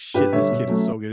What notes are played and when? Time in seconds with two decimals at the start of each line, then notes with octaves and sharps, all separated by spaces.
0.14 G2 G4 B4
0.32 D3 G3 C#5 E5
0.50 B2
0.68 F#3 A3 C#4